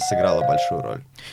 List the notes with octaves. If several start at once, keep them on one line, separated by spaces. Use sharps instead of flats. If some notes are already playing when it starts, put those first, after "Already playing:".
F#5
D#5
D5
C5
F5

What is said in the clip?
сыграло большую роль.